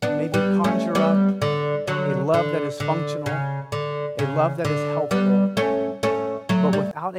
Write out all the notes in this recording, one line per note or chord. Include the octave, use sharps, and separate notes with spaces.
B3 D4
G3 B3
A3 C#4
G3 B3
D3
D3 F#3
D3
D3
C#3
D3
C#3
D3
G3 B3
A3 C#4
A3 C#4
F#3 A3
G3